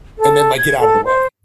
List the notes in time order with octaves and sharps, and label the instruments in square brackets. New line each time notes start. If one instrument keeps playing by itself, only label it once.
[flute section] A4
G#6
A4
C5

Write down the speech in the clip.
and then like get out of the way.